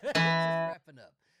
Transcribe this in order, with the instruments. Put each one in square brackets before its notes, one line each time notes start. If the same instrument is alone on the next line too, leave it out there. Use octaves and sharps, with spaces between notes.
[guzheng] E3 E4